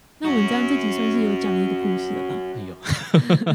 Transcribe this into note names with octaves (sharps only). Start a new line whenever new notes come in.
C#4 F#4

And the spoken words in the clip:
那我们这样这集算是有讲了一个故事了吧？哎呦，